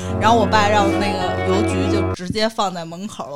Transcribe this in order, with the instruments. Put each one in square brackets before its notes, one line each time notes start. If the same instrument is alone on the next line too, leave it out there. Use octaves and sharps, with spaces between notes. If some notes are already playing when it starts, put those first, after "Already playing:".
Already playing: [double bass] F#2
[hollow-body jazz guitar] A2
B2
F#3
F#3
E4
F#4
G#4
[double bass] F#2 [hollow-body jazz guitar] F#4
[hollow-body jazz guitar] F#4
F#4
E4
C#4
E4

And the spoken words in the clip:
然后我爸让那个邮局就直接放在门口了。